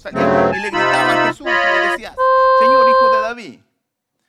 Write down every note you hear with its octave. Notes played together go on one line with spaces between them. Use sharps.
G2 C#3 F#3 A3 C4
G#5 A5
C3 D#4 F4 B5 E6
F4 C#5 D#5 B5
C5